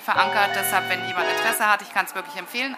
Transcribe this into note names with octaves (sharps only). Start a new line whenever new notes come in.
A#2 G4 C#5 F#5 G5 A#5
F5 A6 A#6
D#4 F#4 G#4 B4 E5 G#5 A#5